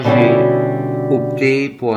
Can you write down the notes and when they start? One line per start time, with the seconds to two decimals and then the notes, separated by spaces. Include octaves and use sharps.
0.05 B2 D3 G3 C#4 E4 F#4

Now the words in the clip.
j'ai opté pour